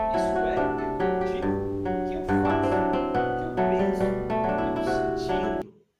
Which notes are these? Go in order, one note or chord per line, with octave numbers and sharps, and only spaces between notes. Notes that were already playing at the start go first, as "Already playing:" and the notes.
Already playing: A3 C4
F#3 E4
F#4
C3 D4
A4
F#3 G4
G4
G2
F#3
G2 F#4
D4 E4
C4
F#3 D4
C4
B2 B3
F#3 A3
G3
B2 G3
A3
F#3
D4
E4
E4
C3 F#4
F#3 D4
E4